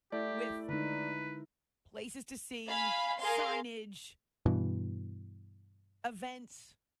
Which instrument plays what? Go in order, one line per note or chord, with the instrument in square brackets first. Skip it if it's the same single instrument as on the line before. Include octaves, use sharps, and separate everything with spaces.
[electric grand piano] A3 D5 [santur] E4 [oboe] G4
[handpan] D3 G#3 D#4 [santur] A#4 [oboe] B4
[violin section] F5 G#5 B5
G#4 A#4 F5 C6
[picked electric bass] G2 B2 E3